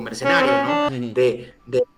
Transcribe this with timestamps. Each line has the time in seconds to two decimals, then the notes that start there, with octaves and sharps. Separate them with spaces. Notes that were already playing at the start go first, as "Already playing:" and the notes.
0.25 C#4
0.40 C4
0.47 C#4
0.67 D4